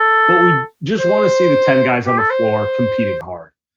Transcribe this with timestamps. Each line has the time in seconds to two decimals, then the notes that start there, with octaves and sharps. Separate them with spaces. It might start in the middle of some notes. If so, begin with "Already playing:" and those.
Already playing: A4
1.00 C5
2.06 G4
2.18 A4
2.30 C5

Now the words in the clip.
but we just want to see the 10 guys on the floor competing hard.